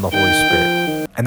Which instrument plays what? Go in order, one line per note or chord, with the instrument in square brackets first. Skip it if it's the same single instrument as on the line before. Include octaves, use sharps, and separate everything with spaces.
[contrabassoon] D#3 [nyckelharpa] G5
[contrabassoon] F3
D#3